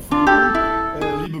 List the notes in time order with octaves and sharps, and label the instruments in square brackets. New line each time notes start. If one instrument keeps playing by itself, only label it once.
[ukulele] D4 [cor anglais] F4
[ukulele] G4 [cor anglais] A4
[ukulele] E4
G#4